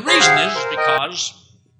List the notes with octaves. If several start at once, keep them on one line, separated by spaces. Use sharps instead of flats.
G#4 C5 C#5 G#5 A#5 B5
G4 G#4 F5 F#5
E5 G#5
A#4 C5
A#4 D#5 G5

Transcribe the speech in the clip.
reason is, is because